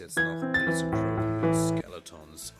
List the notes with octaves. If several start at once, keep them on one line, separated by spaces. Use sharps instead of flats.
E3 G#6
C4
A6
E3
A2
A2
E3